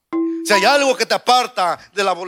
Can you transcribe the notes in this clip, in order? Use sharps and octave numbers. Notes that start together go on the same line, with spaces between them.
E4
B5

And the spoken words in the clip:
Si hay algo que te aparta de,